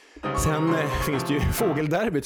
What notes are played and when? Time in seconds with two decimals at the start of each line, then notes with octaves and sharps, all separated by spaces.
0.23 C#2 C#3 G3 C4 D#4 D#6
0.35 C#6
0.45 C#6
0.57 A#5
0.67 C#2 C#3 G3 C4 D#4 C6
0.79 C6
0.90 C6
1.01 C#6
1.13 C#2 C3 F3
1.58 C#2 C3 F3